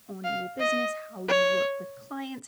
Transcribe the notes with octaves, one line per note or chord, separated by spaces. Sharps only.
F5
D#5
C#5